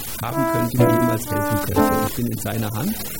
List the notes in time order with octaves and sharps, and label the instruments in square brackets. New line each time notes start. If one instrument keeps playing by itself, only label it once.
[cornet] E4
[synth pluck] B2 B3 D4 F4 [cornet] E4
[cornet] D4
[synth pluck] A3 D4 A4 [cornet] C4